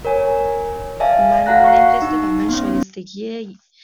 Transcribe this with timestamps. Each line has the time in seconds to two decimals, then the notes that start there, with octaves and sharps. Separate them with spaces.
0.05 A#4 C#5 G#5
1.00 D5 E5 F5 G#5 A5
1.46 F#4 F5 F#5 A#5 F#6 A#6
1.64 C#6 C7
2.02 D#4
2.49 B3 C#4